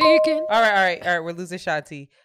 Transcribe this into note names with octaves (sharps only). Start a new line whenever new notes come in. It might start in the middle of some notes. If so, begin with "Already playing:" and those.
D#5 C6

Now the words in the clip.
taking. All right, all right, all right. We're losing Shanti.